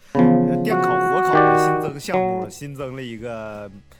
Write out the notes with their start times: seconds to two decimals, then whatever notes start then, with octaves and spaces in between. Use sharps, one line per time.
0.15 C#3 E3 F3 B3 B5
0.72 F#4
1.33 D#3 G4 D5
2.14 F#3